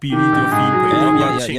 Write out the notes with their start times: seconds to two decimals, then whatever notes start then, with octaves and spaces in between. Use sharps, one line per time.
0.12 D#3 G4
0.32 A#1
0.52 G#2 G#4
0.72 F#3
0.92 D#3
1.12 A#1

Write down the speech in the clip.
billige, det var fine point. ja, det var men godt jeg, jeg, tænkt.